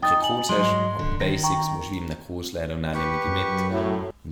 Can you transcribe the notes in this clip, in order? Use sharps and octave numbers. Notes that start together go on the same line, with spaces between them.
D#4 G5 D#6 A6
G#5 F#7
G#2 F#3 G#3 C6
D3
D#3 A#6
G5 A#5 C#6
G4 B4 C#6
F#2
A2 F#3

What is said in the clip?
keinen Kurs hast, aber Basics musst du wie in einem Kurs lernen und dann nehme ich dich mit. Und